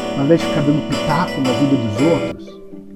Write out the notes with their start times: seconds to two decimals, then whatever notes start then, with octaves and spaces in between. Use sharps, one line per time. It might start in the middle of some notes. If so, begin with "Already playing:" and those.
Already playing: A2 F#3 B3 D4
0.39 A2 F#3 B3 D4
0.92 A2 F#3 B3 D4 A4
1.09 B4
1.28 B4
1.45 A2 F#3 B3 D4 A4
1.98 E2 B2 G3 G#4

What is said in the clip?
ao invés de ficar dando pitaco na vida dos outros,